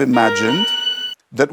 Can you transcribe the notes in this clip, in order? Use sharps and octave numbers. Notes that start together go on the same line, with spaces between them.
A#4
F#6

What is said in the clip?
imagined that